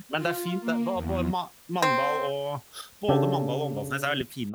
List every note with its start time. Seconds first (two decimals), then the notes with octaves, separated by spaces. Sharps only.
0.18 F4
0.60 A#3
0.95 E2
1.82 C4
3.09 C#3 D4 G4 A4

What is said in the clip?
men det er fint. Det. Både, både Mandal og, både Mandal og Åndalsnes er veldig fine.